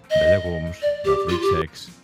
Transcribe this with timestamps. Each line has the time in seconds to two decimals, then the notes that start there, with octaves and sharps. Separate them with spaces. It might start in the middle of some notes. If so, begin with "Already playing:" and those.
0.10 D#5
0.82 D5
1.05 G4
1.29 F4
1.42 G4